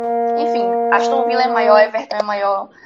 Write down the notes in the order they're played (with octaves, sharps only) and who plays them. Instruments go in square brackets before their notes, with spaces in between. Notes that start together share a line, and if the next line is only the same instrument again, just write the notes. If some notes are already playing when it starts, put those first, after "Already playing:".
Already playing: [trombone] A#3
A#3